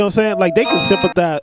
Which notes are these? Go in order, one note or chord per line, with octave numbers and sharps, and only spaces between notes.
E5
A#3 C4 D#6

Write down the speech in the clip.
know what I'm saying? Like they can sympathize